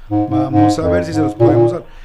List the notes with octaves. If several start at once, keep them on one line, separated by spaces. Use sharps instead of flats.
G#2
G#2
G#2
F2
G#2
A#2
G#2
A#2